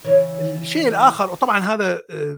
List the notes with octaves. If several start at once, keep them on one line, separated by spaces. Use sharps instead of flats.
C#3 E3 C#5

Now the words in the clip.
الشيء الآخر وطبعا هذا